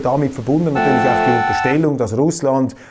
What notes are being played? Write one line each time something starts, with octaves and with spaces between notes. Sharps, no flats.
F3 A3 F#5 G5 A5 E6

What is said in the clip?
Damit verbunden natürlich auch die Unterstellung, dass Russland